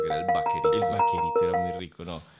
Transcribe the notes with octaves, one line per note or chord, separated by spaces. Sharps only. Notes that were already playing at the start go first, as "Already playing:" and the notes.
Already playing: A#4
F5
F5
A#5
A#4
F5
A#5
A#5
A#4
F5